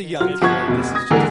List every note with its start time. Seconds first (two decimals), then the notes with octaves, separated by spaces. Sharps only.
0.20 F#3 F4 F6
0.42 G1 F3 F#5 C#6 G#6
0.68 F1 D2 B2
0.95 D#6 G#6 A#6
1.10 D#2 G#2 D3 E3 G#3 A#4